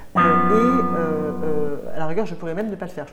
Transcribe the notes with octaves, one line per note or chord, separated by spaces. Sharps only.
F#2 F3 B3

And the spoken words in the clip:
euh, et euh, euh, à la rigueur je pourrais même ne pas le faire, je